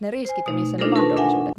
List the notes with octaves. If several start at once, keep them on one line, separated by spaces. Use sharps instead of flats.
C5 G#5
B2 A3 D#4
D4 D#4 F4 A4 A#4 C5
A#4 B4 A5 C#6
D4 A#4 E5 F#5 G#5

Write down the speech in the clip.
ne riskit ja missä ne mahdollisuudet,